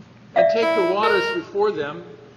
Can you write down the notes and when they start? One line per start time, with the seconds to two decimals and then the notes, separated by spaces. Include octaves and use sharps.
0.36 D5 E5 F5
0.62 E4
1.03 A#4